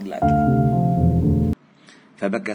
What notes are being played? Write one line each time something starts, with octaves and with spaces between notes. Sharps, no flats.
D2 F5
C3
F3
E1
D2